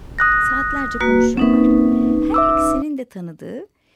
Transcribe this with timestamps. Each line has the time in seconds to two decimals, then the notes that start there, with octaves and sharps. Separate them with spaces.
0.19 D#6 F#6 A#6
1.00 A#3 F#4 B4
1.37 A#3 C4 C#4 D#4 B4
2.34 E5 D6 E6